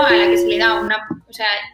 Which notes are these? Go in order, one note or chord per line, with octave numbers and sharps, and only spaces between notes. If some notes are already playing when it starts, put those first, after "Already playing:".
Already playing: C#5
F4
F4